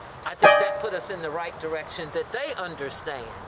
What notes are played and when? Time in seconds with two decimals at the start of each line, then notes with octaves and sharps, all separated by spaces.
0.44 D5 D#5 G5 G#5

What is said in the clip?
I think that put us in the right direction that they understand.